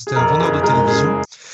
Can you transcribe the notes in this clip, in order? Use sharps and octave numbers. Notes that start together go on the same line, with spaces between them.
G#4
F2 A#4
F#1 G#4
G#3 A#4
C#3 G#4